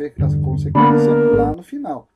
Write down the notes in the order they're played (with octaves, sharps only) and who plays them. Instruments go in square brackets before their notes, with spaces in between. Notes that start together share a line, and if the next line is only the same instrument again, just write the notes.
[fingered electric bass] E2 G2 D3
[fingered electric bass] D3 [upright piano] A#3 B3 D4 [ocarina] B5
[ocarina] A#4
[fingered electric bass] G#1